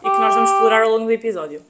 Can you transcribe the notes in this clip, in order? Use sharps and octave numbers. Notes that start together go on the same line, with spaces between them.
G4